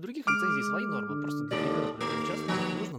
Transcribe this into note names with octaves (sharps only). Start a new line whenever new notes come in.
G#3 D6 F6 D7
D3
D#2 A2 G#3 D5
D#2 A3
F3 B3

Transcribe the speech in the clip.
других лицензий свои нормы, просто для примера приведем частного, нужно